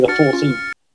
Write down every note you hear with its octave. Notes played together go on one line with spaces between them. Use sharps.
D4 F#4 F6 A6 C#7
C#4 F4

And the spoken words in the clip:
the Fourteenth.